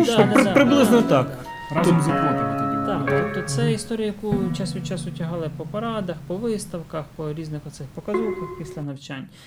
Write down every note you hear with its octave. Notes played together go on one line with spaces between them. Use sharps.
G#3 B3 F#4
F#2 E4 B4 E6
A#5
F#3 B3 C#4
C#3 C#4 D#5 E6
G#2 C#3 G4 C#5
C#3 E3 A#3 B3
F#4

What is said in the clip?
річниці. при- приблизно так. разом з оплотами тоді, мабуть, Так, так? тобто це Мгм. історія, яку час від часу тягали по парадах, по виставках, по різних оцих показухах після навчань.